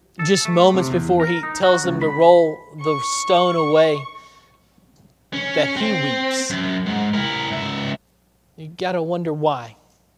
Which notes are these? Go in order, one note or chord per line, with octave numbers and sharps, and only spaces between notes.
A4
A3
C3
E2
A#4
D#4
F#4
C#2
B5
C#6
C#4
C4
F#2
G#2
E4 A#4
C#2 E5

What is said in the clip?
just moments before he tells them to roll the stone away, that he weeps. You got to wonder why.